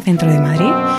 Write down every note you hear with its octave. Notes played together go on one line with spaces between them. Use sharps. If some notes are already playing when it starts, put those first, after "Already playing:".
C#2 B3 E5
F#2 B2 C4